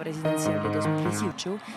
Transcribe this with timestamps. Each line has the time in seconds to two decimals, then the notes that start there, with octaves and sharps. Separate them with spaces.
0.25 D#3 D#5
0.45 G#2
0.65 G#2
0.85 D#3
1.05 G#2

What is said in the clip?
presidencial de 2018